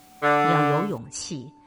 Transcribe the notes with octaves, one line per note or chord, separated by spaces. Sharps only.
D3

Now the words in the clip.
你要有勇气。”